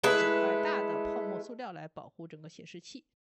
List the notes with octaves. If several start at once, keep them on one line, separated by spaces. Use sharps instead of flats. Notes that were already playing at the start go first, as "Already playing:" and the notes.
G#3 A3 E4 B4